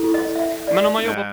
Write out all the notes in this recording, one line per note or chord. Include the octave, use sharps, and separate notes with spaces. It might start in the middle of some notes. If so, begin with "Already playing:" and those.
Already playing: E4 A4
D#5
E5
D5
D#4